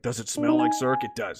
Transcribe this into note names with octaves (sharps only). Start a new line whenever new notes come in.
D4
D#4
G#5